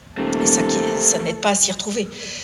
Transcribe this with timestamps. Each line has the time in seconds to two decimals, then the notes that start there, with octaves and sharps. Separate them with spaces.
0.17 D#1 C3 A3 A#3 A4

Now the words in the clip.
Et ça, ça n'aide pas à s'y retrouver.